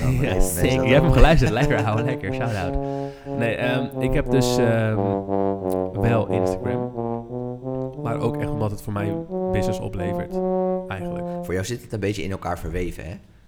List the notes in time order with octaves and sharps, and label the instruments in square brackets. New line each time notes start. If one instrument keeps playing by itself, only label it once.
[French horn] F#2
C3
D3
D3
C3
C#3
C#3
C#3
C3
B2
G2
G2
F#2
G2
F#2
B2
A#2
B2
C3
D3
E3
F#3
F3
F#3
F3